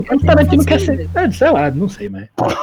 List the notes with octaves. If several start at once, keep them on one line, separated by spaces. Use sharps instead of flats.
F2 E3 C#4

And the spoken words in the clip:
acho que Tarantino faz quer ser. É, sei lá, não sei, mas.